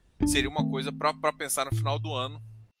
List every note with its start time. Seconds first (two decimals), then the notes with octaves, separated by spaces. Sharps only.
0.20 G1 D#2 D4
0.58 D#3 A3 C4
1.72 A2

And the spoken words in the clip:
Seria uma coisa para pensar no final do ano